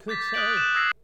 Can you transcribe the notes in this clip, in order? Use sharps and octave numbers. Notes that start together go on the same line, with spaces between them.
D6 G6 A6 B6
D#6 F#6 G6 B6 D7 F#7
F#6 E7
D#6 E6 G#6 A#6 C7